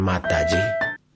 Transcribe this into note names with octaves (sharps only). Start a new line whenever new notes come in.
E5 G6
G6
A6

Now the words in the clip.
माता जी